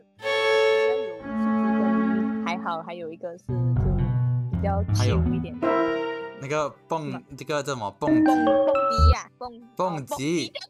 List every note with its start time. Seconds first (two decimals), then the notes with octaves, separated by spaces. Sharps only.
0.22 A4 C#5
1.22 A3 C#4
3.49 B2
3.75 F#1
3.98 B2
4.53 F2
4.88 G#2
5.12 E2
5.26 B3
5.63 E4 A#4 C5 E5
8.07 D#4
8.26 G5
8.47 C#5
8.75 E6
8.98 D#2